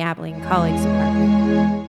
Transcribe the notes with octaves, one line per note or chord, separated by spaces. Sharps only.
E2 G#3 C#5 G#5